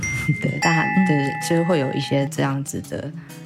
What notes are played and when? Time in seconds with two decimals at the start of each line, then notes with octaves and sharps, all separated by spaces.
0.03 C7
0.62 G#5 A6 B6 E7